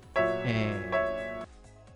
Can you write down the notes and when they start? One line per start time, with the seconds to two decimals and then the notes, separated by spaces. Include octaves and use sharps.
0.16 A#2 F#3 C#5 E5
0.92 C#5 E5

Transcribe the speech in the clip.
えー